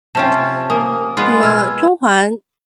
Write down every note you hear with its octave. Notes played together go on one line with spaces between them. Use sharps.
C3 C#4 F4 G5 A5
A#3 A#4 G#5 D#6
G#3 B3 F4
B2 E6 F6 G#6